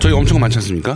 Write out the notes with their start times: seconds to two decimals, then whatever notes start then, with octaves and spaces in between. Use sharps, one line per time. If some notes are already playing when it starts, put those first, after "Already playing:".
0.03 F#2
0.08 C3
0.13 D3
0.19 B2
0.24 A#2